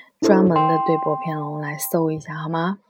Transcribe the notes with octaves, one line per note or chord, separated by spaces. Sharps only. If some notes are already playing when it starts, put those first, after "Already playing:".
D4 E4 A4 C5
G5 C6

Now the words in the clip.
专门的对薄片龙来搜一下，好吗？